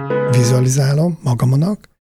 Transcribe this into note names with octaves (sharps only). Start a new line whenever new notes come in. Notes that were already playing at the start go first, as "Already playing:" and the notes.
Already playing: C#3
G#3 B3 B4
G#3
G#3